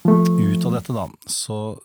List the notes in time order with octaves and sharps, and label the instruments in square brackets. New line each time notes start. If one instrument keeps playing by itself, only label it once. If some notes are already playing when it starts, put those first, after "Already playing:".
[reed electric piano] F3 A3